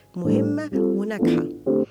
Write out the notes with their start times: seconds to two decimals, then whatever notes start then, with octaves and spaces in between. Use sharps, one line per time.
0.24 A2 G3 D4 A4 C5
0.72 G3 C4 F4 A4
1.18 E3 B3 D4 F4 A4
1.66 D3 A3 C4 G4 C5